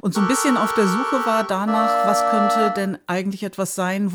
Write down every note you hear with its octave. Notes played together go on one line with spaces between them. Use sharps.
G4 A4 A#4 C#6 F#6
A#3 D4 D5 E5